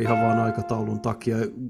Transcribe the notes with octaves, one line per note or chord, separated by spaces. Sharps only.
F4 A4 F5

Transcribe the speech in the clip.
ihan vaan aikataulun takia.